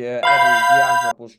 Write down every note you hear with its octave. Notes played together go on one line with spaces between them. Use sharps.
F5 B5 G6